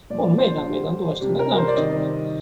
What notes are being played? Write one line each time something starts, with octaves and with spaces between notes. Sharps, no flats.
A#2 F3 D5
C5
D3 G3
C3 G3
A#4
A#4
C5
D5
C3 D#3 G3 D#5